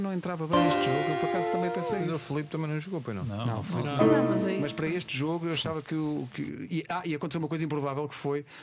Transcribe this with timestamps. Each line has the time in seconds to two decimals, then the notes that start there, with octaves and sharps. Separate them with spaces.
0.53 D4 F4 C5 D5 F5 C6
3.99 A3 D#4 E4 D#5